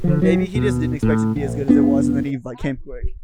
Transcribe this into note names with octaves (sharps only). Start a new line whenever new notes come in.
D3 F3
D#1 F#3
D#2 B2
A2
A#1
F1 B3 D4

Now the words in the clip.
Or maybe he just didn't expect it to be as good as it was, and then he like came quick.